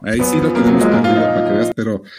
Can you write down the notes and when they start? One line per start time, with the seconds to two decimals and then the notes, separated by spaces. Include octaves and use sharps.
0.19 F#2 B3
0.37 F3
0.55 F#2 A#3
0.67 F#3
0.74 F3
0.80 G#3
0.91 A#2 A#3
1.04 F4
1.10 F3
1.16 D#4
1.28 A#2
1.46 F3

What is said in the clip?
Ahí sí lo tenemos perdida para que veas, pero